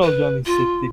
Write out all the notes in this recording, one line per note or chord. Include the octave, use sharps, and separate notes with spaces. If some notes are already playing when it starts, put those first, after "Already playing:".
B4
F4